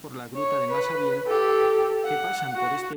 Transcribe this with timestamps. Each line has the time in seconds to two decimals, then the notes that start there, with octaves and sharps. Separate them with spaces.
0.36 C#5
0.71 B4
1.27 G4 A4
2.05 F#5
2.56 F#4